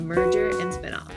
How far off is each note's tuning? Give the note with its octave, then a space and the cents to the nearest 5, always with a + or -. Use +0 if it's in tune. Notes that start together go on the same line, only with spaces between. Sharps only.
F#4 +0 B4 +0